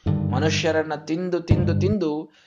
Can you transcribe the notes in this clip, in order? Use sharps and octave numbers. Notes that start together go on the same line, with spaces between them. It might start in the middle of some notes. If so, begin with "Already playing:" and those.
G2 D3 D#3
G2 D3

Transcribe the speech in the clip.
ಮನುಷ್ಯರನ್ನ ತಿಂದು ತಿಂದು ತಿಂದು